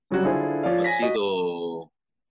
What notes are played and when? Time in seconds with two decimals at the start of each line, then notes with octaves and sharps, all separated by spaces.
0.11 C#3 F#3 G3 F#4 C#5
0.24 D3 E4 F4 G#4 A4 C5
0.63 F3 C#5 D5 F5
0.84 G#5 A#6 B6
1.02 F#4 D#5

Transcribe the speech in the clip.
ha sido